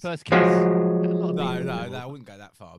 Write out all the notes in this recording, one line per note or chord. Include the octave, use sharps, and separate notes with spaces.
F3 F#3 G#3 F#4